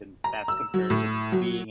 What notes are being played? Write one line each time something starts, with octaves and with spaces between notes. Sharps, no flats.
A#5
E6
F#3
A2
F#3